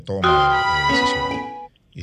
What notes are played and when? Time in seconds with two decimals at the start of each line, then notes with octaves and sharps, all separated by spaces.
0.24 F#4 G5 C6 D#6 F6
0.52 B5
0.89 B3 C#4
1.31 G5 G#5